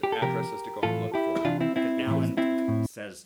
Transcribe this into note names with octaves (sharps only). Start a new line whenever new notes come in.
G4
A4
C3 F3 G4 A#4
A2 E3 F4 A4
E4 G4
C3 E3 D4 F4
C4 E4
C4 E4
A2 E3
C4 E4
A2